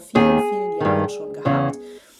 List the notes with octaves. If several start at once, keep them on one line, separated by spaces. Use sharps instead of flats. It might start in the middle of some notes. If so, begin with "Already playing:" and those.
D#2 D#3 G#4
G2 D#3
E2 C#3 E3